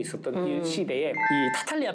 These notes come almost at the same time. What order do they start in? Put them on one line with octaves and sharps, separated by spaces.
C7 A5 B6 G6 A6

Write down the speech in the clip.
있었던 음. 이 시대에 이 타탈레아